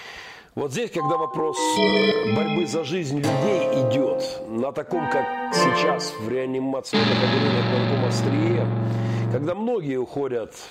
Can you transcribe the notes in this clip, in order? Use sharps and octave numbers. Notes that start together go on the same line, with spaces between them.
G5 C6
F#4
D#4 B4 A#5
G3 G#4 E5
A4 C6
G#3 G5 E6
C#3 F3 G3 A3 C4 D#4
B3 G5 A#5
D3 E3 F3 A4 D5 C6
A#2 C#3 F#3 G#3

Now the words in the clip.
Вот здесь, когда вопрос э, борьбы за жизнь людей идет на таком, как сейчас в реанимационных отделениях, на таком острие, когда многие уходят